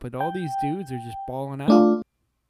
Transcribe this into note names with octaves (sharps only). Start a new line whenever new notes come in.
G5
A3 D4 F4